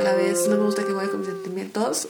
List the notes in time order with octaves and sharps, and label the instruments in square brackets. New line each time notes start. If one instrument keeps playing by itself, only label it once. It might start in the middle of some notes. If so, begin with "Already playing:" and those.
Already playing: [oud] F3
[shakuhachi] F4
G4